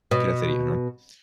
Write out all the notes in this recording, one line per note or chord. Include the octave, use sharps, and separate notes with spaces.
B2